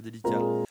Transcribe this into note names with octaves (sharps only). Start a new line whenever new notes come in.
A#2 G#3 C4 F4 A#4
G#4